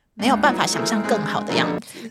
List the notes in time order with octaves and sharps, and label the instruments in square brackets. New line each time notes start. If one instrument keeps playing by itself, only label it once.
[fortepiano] C#2 G2
E3 F#3 D#4
F#3
A3 C4 E4 G#4 A#4
G2 G#3 C4 G#4 F#6
F2 B2 D3 F#3 G3 A#3